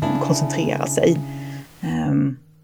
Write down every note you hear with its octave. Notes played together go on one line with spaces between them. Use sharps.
C#3 D4 E4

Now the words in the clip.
koncentrera sig. Um.